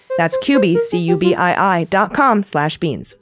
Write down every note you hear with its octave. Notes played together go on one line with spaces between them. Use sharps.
C5
C5
C5
A#4
G#4
G4
F4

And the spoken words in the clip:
That's Cubii, C-U-B-I-I dot com slash beans.